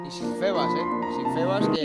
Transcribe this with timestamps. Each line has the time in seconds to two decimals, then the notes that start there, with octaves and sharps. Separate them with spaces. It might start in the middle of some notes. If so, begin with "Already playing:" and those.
Already playing: F3 A#5
0.20 A#3 D4
0.55 F3 B5
0.78 C6
0.90 A#3 D4
1.02 A#5
1.25 C3 A5
1.60 D#3 G#3 B3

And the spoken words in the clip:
Y sin Febas, ¿eh? Sin Febas que...